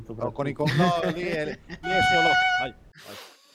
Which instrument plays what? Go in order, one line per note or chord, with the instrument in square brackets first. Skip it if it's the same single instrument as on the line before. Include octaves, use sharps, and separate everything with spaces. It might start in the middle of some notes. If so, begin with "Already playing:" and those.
[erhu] F#5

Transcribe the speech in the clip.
no, con i com- no, lì, è, lì è solo... Vai, vai.